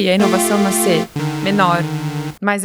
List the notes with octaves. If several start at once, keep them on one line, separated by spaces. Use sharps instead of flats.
A3 F4 G4
D3 D#3